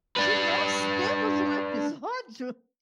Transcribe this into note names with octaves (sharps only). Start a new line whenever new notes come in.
D4 B4